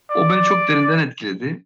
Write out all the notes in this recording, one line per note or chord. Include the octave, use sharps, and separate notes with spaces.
D5